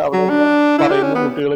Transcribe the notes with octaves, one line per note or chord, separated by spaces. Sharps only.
F#3
D4
E4
G4
C#4
B3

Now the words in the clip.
അവിടെ നിന്ന് പറയുന്നു കുട്ടികൾ